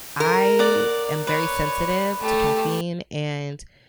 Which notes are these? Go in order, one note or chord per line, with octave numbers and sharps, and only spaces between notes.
A#4
D5 F#5
B4 C#5 D5
A3 G4